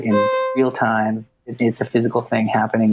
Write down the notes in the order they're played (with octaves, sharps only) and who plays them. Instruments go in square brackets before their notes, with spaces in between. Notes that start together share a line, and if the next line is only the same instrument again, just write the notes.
[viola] C5